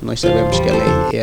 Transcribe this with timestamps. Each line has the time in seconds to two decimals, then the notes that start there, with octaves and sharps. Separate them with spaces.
0.23 D2 F3 F5
0.52 A1 E2 G3
0.71 A4 C5
0.87 E2 C#3 F3 D4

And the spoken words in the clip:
nós sabemos que a lei é